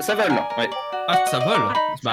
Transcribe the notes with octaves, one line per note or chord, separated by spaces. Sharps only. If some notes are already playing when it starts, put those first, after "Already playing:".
Already playing: F#4
D5 F#5
A#4 G#5
A#4
D5
F#4
F#4 F#5
D#5
D5
D#5
A#4 D6
D#4 B5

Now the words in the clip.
ça vole. Ouais. Ah, ça vole Ah, Bah, ça